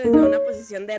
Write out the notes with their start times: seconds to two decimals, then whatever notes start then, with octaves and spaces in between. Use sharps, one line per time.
0.04 A#3
0.13 D#4
0.22 C#5